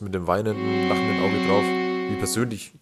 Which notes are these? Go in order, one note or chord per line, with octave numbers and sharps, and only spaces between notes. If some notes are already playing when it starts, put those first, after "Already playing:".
F#3 C4 F#4